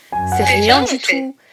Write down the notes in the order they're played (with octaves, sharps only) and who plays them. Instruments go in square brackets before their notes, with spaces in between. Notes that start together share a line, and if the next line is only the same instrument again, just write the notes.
[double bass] F#2 [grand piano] G#5
[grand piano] F#5
G#5
F#5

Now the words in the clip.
C'est rien du tout.